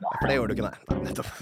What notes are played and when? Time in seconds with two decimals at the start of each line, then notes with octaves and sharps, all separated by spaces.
0.21 C2 D4
0.90 C#2 G2 F#3 C4